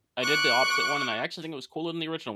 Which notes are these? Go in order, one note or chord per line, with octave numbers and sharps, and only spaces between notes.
C#6 D6 F#6